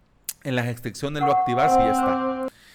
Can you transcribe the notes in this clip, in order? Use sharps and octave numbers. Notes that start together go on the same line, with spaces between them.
A#4 F#5 C#6
C4 F#5
C5 D6